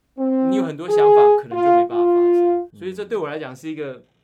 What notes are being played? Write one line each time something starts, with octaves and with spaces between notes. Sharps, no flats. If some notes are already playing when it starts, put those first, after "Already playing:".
C4
G#4
F4
F4